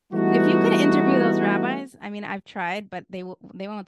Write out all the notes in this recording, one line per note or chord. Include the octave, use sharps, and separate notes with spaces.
E3 G3 A3 B3 D#4 F#4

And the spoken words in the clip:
If you could interview those rabbis, I mean, I've tried, but they w- they won't